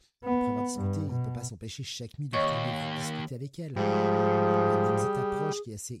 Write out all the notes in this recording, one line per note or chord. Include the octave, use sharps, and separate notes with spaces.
B3
G2
B2
D#2 C#5 D#5 C#6
G#2 F3 G3 G#4